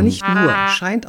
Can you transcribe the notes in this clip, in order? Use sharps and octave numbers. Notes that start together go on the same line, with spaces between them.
G3
G#3
G#3
G3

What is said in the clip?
mhm. nicht nur, scheint